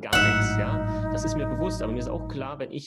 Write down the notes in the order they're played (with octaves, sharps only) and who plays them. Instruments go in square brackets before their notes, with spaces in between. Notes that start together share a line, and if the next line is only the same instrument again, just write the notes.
[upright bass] G#1 [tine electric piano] A2 F#3 [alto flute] D#4 [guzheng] E5 F#5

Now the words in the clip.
gar nichts, ja. Das ist mir bewusst, aber mir ist auch klar, wenn ich